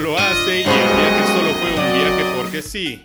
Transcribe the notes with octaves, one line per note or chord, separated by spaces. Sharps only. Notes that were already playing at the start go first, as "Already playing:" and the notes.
D4 F4 D#5
F#2 G3 G#3 D#4 F#4 G#4 B4 C5
F#3 C4 F#4 D5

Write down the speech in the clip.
lo hace y el viaje solo fue un viaje porque sí.